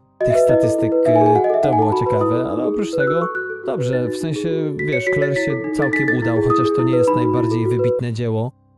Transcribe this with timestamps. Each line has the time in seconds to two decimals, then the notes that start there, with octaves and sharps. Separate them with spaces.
0.20 F#4 D#5
0.30 E5
0.35 B4
0.49 E4 D#5
0.63 A4
0.78 E4
0.92 B4
1.06 D#4 E5
1.16 G#5
1.21 G#4
1.26 G#5
1.35 F#4 F#5
1.44 D#5
1.50 A4 E5
1.63 D#4 F#5
1.73 G#5
1.78 A4 A5
1.92 F#4 B5
2.06 B4 B5
2.21 E4 D#6
2.35 A4
2.49 D#4
2.64 G#4
2.78 E4
2.93 B4
3.00 F#6
3.06 F#4 E6
3.21 A4 C#6
3.35 F#4 F#6
3.50 A4
3.64 F#4
3.78 B4
3.93 D#4 A6
4.07 F#4
4.21 D#4
4.36 G#4
4.51 F#4
4.64 A4
4.79 F#4 B6
4.92 C#5 C#7
5.07 F#4 B6
5.21 C#5 A6
5.36 E4 B6
5.50 A4
5.64 D#4
5.79 A4 A6
5.93 D#4 B6
6.08 A4 A6
6.22 E4
6.36 G#4
6.50 E4 D#6
6.65 G#4
6.79 E4
6.93 B4
7.07 D#4 B5
7.22 F#4
7.37 E4
7.51 A4
7.66 F#4
7.79 B4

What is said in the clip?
tych statystyk y, to było ciekawe, ale oprócz tego dobrze, w sensie wiesz, Claire się całkiem udał, chociaż to nie jest najbardziej wybitne dzieło